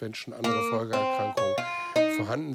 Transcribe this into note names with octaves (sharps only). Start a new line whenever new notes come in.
A#3
C4
C#5
F4
D#4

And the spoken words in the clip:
wenn schon andere Folgeerkrankungen vorhanden